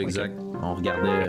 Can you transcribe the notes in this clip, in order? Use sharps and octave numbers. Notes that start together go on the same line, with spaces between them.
G3
G3
F4
F4
F4 C5
A#4
G3 G#4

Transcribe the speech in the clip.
exact. On regardait